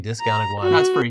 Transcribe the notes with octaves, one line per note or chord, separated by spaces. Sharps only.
A#5
F#4